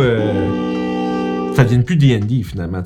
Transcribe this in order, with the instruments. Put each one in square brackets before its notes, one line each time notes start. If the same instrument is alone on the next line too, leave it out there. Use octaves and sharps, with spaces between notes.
[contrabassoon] B1 [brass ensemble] G4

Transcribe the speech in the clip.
euh, ça devienne plus DD finalement.